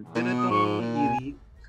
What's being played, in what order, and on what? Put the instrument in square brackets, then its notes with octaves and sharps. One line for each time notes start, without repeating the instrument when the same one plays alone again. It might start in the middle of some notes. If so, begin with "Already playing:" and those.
[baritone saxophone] A#2
B2
[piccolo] D#6
[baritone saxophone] G#2 [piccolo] C#6
[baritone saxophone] A#2
[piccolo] G#5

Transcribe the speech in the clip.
Ah. Pero itong Eerie,